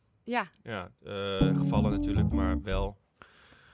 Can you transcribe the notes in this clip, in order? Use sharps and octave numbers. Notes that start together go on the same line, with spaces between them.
D3 F#3 C#4
D#2 C#3 G#3 A#3
F1 D4
E2 A2 E3 G#3
C#2 A#3 D4
D#1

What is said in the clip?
Ja, Ja, eh, gevallen natuurlijk, maar wel